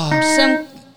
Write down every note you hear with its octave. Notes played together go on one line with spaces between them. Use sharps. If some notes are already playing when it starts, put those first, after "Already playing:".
D#4